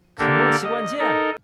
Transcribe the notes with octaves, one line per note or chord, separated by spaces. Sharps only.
D3 A#3 D4 G4 A4 A#4
D#5
D#4 A4 A#4 D#5